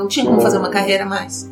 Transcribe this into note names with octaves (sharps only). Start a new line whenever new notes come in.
B2 F#3 B3 D#4 G#4
A#2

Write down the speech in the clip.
Não tinha como fazer uma carreira mais.